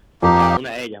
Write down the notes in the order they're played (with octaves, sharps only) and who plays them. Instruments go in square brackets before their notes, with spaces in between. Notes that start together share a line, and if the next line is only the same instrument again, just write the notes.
[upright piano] F2 [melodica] A#3 D#4 G4